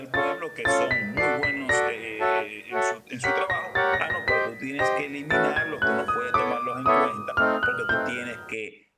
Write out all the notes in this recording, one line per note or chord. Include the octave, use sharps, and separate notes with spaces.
C#4 F4 A4 C#5 A6
C#4 F4 A4 C#5 A6
B6
F#4 A4 D5 C7
B6
F#4 A4 D5 A#6
F#4 A4 C#5 E5 A5
F#4 A4 C#5 E5 A5
G4 A#4 C#5 F#5 B6
A#6
G4 A#4 C#5 F#5 A6
A#6
A#6
G4 C5 D#5 G5 B6
G4 C5 D#5 G5 A#6
A3 C#4 F#4 B4 A6
G#6
A3 C#4 F#4 B4 F#6
D#6
B3 E4 A4 C#5 E5 D6
B3 E4 A4 C#5 E5 D#6
A3 C4 D#4 F6
F#6
A3 C4 D#4 G6